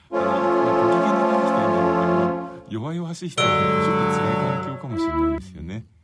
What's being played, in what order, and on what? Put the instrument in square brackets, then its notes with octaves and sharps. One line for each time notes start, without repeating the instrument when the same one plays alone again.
[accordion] F3 A3 C#4 F4
[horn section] G2 F#3 [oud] D3 G#3 [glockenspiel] E6 D7 G7
[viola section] E4